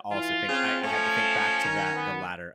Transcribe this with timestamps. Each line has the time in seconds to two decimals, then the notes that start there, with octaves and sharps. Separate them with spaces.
0.12 E3 F4
0.48 C#3 C4
0.84 F3 A3 C#4
1.64 D#3 A#4
1.94 B3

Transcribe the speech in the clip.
also think I, I have to think back to that the ladder